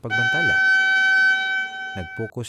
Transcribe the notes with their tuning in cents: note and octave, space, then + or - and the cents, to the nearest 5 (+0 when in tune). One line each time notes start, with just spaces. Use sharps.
G5 -45